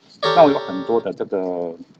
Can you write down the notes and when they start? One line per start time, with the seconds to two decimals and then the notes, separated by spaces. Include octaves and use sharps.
0.23 G4 A4 A#4 C#5 D5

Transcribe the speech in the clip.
那我有很多的这个